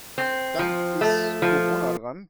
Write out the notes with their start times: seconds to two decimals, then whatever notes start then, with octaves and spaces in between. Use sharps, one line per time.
0.18 C4
0.59 F3
1.01 A3
1.42 F3